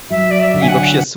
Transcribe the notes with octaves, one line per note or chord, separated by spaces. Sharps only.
F#3 E5
D5
E5
D3
G#5
F#5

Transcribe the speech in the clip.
и вообще с